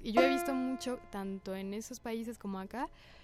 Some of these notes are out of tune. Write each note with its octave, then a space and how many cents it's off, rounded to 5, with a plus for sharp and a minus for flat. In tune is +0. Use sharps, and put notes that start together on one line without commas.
F4 -15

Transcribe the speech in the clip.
Y yo he visto mucho, tanto en esos países como acá,